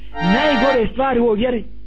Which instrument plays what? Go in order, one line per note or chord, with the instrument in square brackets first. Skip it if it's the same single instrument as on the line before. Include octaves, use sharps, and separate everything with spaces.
[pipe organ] D4 A4 F5 G5 A#5